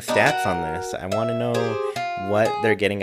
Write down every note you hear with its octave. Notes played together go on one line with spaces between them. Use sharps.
G3 B3 D4 D#4
F#4 A#4 C#5 F#5
E5
G4 G#4 C5
F4
G#4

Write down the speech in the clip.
stats on this. I want to know what they're getting